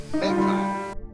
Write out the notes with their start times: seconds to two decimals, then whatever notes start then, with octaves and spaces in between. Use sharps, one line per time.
0.14 D#4
0.22 G3
0.30 F4
0.38 G3